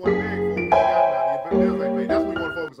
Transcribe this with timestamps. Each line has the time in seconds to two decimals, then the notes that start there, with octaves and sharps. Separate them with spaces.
0.04 F#1 G#4 B6
0.56 F3 D7
0.72 C5 C#5 E5 G5 G#5 B5
1.51 G3 A#3 G4 C#5
2.09 E4 G4
2.36 F6